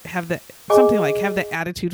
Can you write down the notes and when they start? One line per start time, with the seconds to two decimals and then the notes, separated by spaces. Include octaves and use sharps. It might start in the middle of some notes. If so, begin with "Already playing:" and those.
0.70 G#4 D#5 G#5 D6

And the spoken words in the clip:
have the something like have the attitude